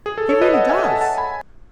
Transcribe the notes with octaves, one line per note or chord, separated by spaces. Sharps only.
G#4
A4
A4 C#5
B4 D#5
D#5 F#5
E5 G#5
F#5 A5
F#5 A5
G#5 B5